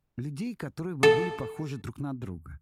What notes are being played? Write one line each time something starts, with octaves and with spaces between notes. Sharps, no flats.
A4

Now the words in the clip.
людей, которые бы были похожи друг на друга.